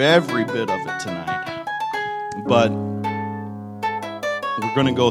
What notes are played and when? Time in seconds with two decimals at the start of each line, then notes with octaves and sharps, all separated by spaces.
0.09 D3 F#3 C#4 E4 E5
0.29 E4 E5
0.48 B4 B5
0.68 A4 A5
0.88 F#4 F#5
1.07 E4 E5
1.27 F#4 F#5
1.46 E4 E5
1.67 G#5
1.80 A5
1.93 G#4 G#5
2.45 G#2 G#3 C#4
3.04 A4 A5
3.83 A4 A5
4.02 E4 E5
4.23 D5
4.42 C#5
4.62 A4
4.82 F#2 C#3 F#3 B3 E4